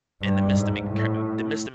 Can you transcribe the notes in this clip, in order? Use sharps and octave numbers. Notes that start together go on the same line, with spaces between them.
G2
G#2
A2